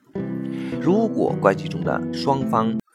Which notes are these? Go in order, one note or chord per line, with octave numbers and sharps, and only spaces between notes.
C3 E3 G3
C3 E3 B3
G2 D#3 F#3
F#2 E3 B3
C3 E3 A3 C4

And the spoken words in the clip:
如果关系中的双方